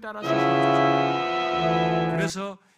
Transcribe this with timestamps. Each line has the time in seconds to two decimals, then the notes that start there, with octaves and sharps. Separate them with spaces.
0.24 C#3 F3 B3 E4 E5
1.52 D2 E3